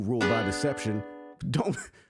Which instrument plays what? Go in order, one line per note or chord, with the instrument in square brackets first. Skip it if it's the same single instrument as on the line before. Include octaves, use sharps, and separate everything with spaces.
[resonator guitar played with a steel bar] B3 D4 G#4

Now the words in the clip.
rule by deception, don't